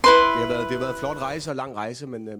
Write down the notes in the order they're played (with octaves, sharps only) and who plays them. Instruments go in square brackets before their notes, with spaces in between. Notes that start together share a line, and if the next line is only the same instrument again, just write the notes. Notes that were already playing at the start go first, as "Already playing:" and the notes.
[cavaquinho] E4 B4 C6